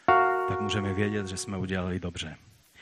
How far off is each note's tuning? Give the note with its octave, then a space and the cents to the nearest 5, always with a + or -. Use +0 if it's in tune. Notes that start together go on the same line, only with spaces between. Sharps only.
F#4 +0 A#4 -20 F5 +0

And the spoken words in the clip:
tak můžeme vědět, že jsme udělali dobře.